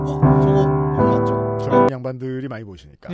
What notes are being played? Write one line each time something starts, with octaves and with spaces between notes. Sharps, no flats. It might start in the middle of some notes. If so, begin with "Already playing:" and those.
Already playing: D2 C3 G3
D2 C3 G3
A2 G3 B3 E4
G3 B3 E4